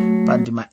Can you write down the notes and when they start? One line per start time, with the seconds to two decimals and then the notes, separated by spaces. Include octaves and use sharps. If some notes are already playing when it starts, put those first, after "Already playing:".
Already playing: F#3 A3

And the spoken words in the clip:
pandima